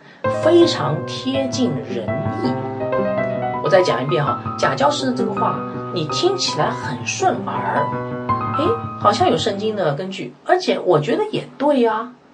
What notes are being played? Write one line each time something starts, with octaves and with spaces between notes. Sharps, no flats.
A2 C5
D#5
A2 C5
B2 C5
B2
B2
B2
A2 E5
A2
C3
G3
A2 E5
A2
C3
C3
C3 D#5
C5
G3
D#5
B2 E5
D#5
B2
F#5
B2 B5
D#6
B2
B5
B2 C6
B2 D#6
A2 E6
A2 D#6
B2 E6
B2
C3
G3
B2 D#6
B2
B2
B2
C3 D#6
C3
B2 B5
C6
B2
B5
A2 A5
A2
C3
G3
B2 B5
A5
B2 B5
B2
B2
A2 C6
D#6
A2
E6
A2 D#6
A2
A2
A2
A2
G3